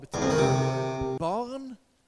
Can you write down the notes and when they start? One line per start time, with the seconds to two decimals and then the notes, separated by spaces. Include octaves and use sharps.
0.14 E2
0.22 F2
0.30 D#3
0.38 C3